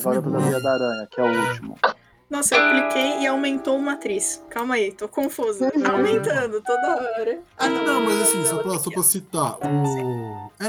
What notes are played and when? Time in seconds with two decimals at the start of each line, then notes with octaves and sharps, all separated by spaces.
0.23 A#2 F#3 G3 C4
0.52 F6
1.14 A#4 B4
2.52 D4 E4 G4 G#4
5.81 G3
6.67 F#5
7.61 E4 A#4
9.61 D3 C#4 F#5 A#5
9.84 A5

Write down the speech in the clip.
Garota da. Teia da Aranha, que é o Ah. último. Nossa, eu cliquei e aumentou uma atriz. Calma aí, tô confusa. Aumentando toda hora. Ah, não. Não, mas assim, só pra, só pra citar, o. É,